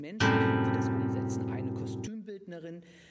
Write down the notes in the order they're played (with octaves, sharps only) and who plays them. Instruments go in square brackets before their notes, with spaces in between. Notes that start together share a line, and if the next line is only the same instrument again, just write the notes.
[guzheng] F#2 A2 C3 G3